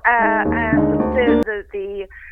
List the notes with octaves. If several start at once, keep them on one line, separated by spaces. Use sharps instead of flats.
G#3 D#4
D#2
D3 G#3 D#4
D2
A#3 D4